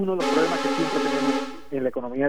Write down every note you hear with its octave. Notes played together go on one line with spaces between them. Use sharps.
C4 C#4 G#4 A4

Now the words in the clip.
uno de los problemas que siempre tenemos en la economía